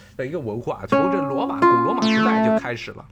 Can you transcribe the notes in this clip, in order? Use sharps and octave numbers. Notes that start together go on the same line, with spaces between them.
C#4
F4
A3